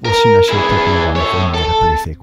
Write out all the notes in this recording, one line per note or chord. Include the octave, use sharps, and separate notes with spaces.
A#4
E4 G#4
C#5 E5
A4